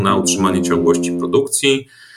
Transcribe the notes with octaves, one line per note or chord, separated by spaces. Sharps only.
E2
F2
G2
F2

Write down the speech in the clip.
na utrzymanie ciągłości produkcji.